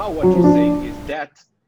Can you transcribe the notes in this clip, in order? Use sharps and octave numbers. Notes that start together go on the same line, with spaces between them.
F#3
F3
D4